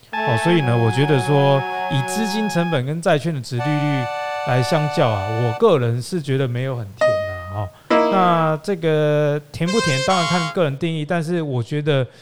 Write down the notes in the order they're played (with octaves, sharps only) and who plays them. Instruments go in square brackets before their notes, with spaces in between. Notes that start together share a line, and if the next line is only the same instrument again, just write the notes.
[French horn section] A3 [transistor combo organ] G#5 A5
[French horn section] F#3 [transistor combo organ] G#5
[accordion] D5 F#5 A5
[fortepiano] D#5
A#3 D#4 E4
[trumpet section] C5
G#3 G#4 F5 C6 C#6